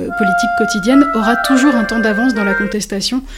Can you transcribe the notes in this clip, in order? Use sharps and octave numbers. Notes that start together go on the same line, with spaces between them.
F5
E5
G5
F5
D5
C5
D5
C5
A#4
C5